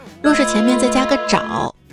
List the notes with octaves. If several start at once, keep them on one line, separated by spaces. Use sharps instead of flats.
A3 F4 B4 D#5 E6 G#6